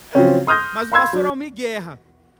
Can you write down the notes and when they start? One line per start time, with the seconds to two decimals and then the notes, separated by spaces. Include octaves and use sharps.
0.15 C#3 F3 F#3 C4 C#4
0.47 C6 D#6 F6 G6 A#6
0.92 F5 B5 C6 E6 G#6
1.13 F#3